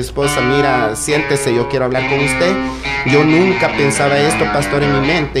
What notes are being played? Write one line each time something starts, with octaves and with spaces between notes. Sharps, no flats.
D3
C#3
C3
C#3
C3
C#3
C3
C3
B2
A#2
A#2
A2
G2
G2
G#2
A2
G#2
G2
G#2
C#3